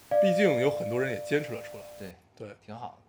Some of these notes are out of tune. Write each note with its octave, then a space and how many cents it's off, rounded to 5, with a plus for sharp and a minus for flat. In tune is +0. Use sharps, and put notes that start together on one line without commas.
D5 +15 F5 -15